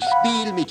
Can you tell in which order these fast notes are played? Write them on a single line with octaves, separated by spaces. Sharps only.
F#5 F5 B5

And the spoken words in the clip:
Spiel mit